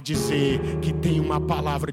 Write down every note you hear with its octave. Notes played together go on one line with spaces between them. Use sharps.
F#2 C#3 A3 F4 G4 G#4
D#2 D3 F#3
E4 F#4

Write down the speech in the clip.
dizer que tem uma palavra